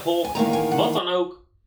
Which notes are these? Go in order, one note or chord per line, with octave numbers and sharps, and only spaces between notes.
G#5
E2 D#3 A#3 A#5
G#5
F#5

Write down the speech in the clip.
volgt, wat dan ook.